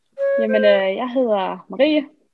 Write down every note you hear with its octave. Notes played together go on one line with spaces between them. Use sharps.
C#5
C5